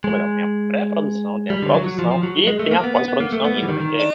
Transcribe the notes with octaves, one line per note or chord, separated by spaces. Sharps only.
G#3
G3
D3
F#3
F#3
F3
F3
F#3
G#3
A3
A#3
B3
B3
B3
A#3
A3
B3
G3
E3
D#3
D#3